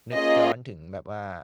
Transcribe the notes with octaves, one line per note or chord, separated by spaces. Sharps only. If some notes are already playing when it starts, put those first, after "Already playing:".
A#3 C#4 F4 G#4 D#5